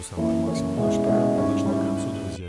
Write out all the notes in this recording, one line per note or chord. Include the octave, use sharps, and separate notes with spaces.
E3 A#3 C#4 E4
E3 A#3 C#4 E4
B2 G#3 C#4 E4
B2 G#3 C#4 E4
G#2 G3 C#4 E4
G3 C#4 E4